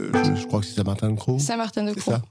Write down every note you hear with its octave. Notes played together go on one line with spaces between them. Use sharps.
B3 A4 G5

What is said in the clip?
je, je crois que c'est Saint-Martin-de-Croix. Saint-Martin-de-Croix.